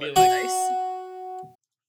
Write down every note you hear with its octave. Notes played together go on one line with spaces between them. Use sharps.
F#4